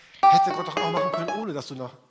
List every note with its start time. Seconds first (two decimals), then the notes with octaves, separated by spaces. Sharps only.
0.23 G4
0.50 F#4
0.77 G#4
0.97 C#5
1.14 E5
1.28 G#5